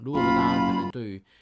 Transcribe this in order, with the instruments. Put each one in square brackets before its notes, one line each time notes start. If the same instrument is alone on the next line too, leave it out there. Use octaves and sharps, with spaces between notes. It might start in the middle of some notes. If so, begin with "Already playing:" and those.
[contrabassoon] F#1 [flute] F4 [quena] B5